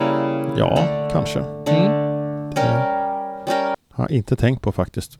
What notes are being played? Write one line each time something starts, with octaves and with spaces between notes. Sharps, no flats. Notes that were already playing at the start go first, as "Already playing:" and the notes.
Already playing: C#3 G3 A#3 E4
D3 A3 D4
D3 A3 D4
G3 C#4 G4 A#4
G3 C#4 G4 A#4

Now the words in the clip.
Ja, kanske. Mm. Det har jag inte tänkt på faktiskt.